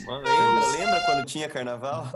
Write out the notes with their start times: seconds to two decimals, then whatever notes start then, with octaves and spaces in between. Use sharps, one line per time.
0.24 A#4
0.79 F5